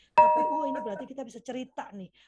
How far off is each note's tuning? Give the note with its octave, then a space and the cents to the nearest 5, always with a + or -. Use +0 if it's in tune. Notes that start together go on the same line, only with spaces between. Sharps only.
D#5 -15 A#5 +35